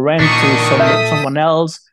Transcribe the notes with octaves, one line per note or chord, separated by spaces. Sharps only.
A#2 D#3 D4 C#6 D#6
A4 E5 D#6 G6 B6